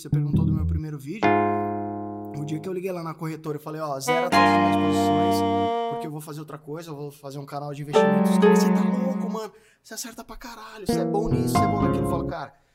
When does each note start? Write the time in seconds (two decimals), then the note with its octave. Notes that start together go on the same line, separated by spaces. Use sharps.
0.12 D3
0.33 F2 B2 D#3 G3
0.59 E2
1.23 G#2 F4
4.07 B3
4.32 G2 A#3 F4 A#4 G#5 C6
7.93 F#3 G#3 G4 A4 D5
8.42 G#4 A4
10.89 E3 A#3
11.31 B2
11.55 G#1 F5 C6
11.80 C2 C#3 F3